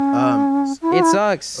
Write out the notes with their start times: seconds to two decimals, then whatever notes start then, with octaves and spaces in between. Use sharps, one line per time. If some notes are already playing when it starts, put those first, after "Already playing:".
Already playing: C#4
0.82 E4
0.92 F#4
1.02 E4